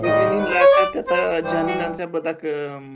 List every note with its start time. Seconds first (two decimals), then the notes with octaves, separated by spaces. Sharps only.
0.03 G#2 D#3 G3 D#5
0.38 B4
0.49 C5
0.61 C#5
0.73 D5
1.08 C5
1.42 G2 E3 G3 C5
1.65 F#4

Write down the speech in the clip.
Revenind la cartea ta, Gianina întreabă dacă